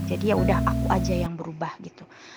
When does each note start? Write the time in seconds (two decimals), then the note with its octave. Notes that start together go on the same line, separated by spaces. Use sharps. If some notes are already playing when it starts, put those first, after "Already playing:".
Already playing: G2 E3 G3 C4 E5
0.37 C2 B2 A3 C4 E5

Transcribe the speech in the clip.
Jadi ya udah aku aja yang berubah gitu.